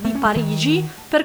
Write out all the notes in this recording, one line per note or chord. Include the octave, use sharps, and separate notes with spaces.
A3
C#4
G#3
D#3